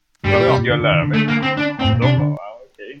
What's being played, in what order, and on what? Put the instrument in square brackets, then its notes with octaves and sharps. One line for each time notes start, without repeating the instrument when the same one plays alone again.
[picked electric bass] G2 [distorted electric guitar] G3
[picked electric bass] A#2
C3
A#2
D3
D3
D#3
D3
[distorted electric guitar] A3
A#3
C4
D4
C4
[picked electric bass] A2
A#2
[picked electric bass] C3 [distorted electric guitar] D4
[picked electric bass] D3